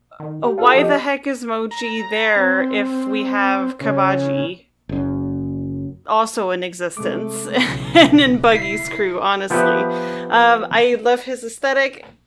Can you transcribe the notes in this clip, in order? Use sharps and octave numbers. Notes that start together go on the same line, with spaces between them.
D#3
G4
F4 A4
F3 G4 D#5
A#5
C4
C#3
F#1 F#2
C3 G#3 A3 D6
B1 C#3 E3 F#3
E4 B6 C7
F3 B3 G4 B4 E5